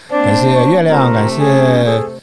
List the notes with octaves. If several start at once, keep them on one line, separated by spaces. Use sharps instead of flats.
A#3 C4 D4 C5 D5 A5
C#6
C3 A3 C4 F4 A#4
C#4 G#4
G#4 A4 C5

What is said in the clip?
感谢月亮，感谢